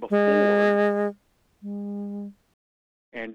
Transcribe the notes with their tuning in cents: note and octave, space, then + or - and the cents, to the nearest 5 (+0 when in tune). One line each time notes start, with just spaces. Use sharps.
G#3 -25
G#3 -40